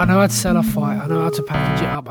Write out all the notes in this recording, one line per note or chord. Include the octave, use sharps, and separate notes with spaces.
A#2 G#3
A3
C3 G#3
G#4
B1 D3 F#3